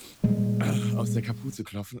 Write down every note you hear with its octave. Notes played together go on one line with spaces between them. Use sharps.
A#2 G3 G#3